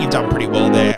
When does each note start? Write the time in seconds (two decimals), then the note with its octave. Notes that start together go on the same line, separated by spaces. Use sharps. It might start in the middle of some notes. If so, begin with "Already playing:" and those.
Already playing: D#3 F#3 A3 C#4
0.18 E4
0.49 D#3 G#3 C4 F4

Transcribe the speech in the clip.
you've done pretty well there.